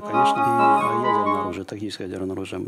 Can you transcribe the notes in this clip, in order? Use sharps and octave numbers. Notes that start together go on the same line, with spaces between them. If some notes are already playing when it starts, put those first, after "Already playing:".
Already playing: G#3
C#4 D#6
C#4 D#6
G#3 E6
D#6
G#3 C#6
G#3 B5
G#3 C#6